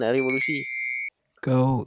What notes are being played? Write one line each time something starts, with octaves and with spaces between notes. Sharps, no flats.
D7
C#7
C7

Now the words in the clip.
nak revolusi. Kau